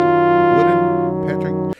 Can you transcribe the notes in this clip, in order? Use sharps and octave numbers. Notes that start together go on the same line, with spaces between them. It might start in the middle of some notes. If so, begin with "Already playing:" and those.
Already playing: F#2 D#3 F#3 F4